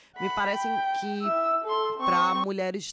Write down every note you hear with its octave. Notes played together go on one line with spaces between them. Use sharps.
F#5 B5
G5
E4 E6
A4 C6
C4 C#6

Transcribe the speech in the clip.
me parecem que para mulheres